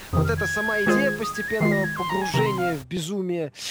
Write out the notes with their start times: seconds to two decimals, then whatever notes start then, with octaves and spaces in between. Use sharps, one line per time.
0.13 F2 C3 D#3 D#6
0.25 F6
0.37 G#6
0.86 D#3 G#3 F4 G#4 C5
1.23 D#6
1.35 G#6
1.48 A#6
1.60 D#3 G#3 F4 C7
1.72 A#6
1.84 G#6
1.96 C6
2.10 A#5
2.22 G#5
2.33 C3 D#3 C4 A#5
2.46 C6
2.58 F5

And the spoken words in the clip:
Вот эта сама идея постепенного погружения в безумие,